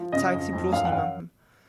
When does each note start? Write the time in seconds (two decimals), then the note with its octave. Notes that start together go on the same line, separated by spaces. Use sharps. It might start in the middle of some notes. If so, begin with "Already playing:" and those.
Already playing: F3
0.12 C#3 D#5
0.33 F2
0.53 F2
0.72 F#2 F5
0.85 F#5
0.92 F#2 F5